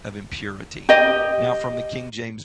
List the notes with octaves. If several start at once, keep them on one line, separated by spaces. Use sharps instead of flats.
G4 D#5